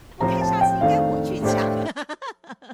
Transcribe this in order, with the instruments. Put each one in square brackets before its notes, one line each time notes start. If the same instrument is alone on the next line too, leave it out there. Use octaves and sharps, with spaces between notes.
[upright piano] A2 F3 C4 G4 C5 [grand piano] A#5
[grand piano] A5
G5
[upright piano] F2 D#3 A3 D4 [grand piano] F5
[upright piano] A2 A3 D4 G4 C5